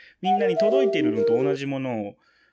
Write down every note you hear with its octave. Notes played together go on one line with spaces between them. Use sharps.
F#5
A#4
E5
G4
D#4
A#4
G4